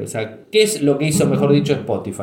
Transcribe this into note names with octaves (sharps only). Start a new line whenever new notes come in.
G2 C#3 F3 G3 G#3 G#4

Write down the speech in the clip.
O sea, ¿qué es lo que hizo, mejor dicho, Spotify?